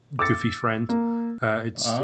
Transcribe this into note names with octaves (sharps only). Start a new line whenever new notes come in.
D6 E6 A6 C#7
A#3